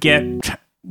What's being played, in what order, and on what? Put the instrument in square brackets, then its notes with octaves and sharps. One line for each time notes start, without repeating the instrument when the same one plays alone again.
[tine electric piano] F2 D#3 F#3 B3 F#4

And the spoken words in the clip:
get